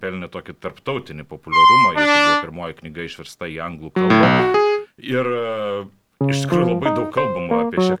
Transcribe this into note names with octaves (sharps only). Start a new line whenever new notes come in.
C6
D4
F#3
A2
B1
F#4
G#4
C#3
F3
D#4
C5
A#3
F#3